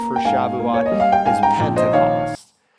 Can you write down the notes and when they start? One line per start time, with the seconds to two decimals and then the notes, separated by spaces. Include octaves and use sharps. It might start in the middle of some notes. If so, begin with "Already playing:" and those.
Already playing: A#3 A#5
0.16 G5
0.25 G#2 F5 G#5
0.59 A#3
0.74 C#5
0.86 D#5
0.92 G3
1.00 F5
1.12 G5
1.25 G#2 F5 G#5
1.43 G5 A#5
1.60 A#1
1.76 C5 D#5
1.93 D#3 C#5 F5